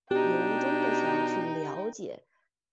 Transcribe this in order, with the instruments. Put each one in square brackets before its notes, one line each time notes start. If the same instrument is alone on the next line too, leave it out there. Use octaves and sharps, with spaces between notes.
[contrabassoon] B2 [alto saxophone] D4 [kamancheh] D#4 G5 [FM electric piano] G4